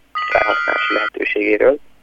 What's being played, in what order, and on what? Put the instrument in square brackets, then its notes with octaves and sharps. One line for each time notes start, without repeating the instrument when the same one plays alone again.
[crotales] D#6 B6 F#7
F#6 B6 C7 D7 D#7
F6 F#7
F#6 G7
E6 B6 D#7